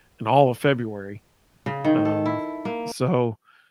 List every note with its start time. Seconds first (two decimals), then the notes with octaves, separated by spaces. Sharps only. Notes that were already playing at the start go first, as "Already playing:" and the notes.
1.66 C#3
1.84 D#3
2.05 A4
2.25 E4
2.65 A#3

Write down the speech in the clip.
and all of February. Um, so,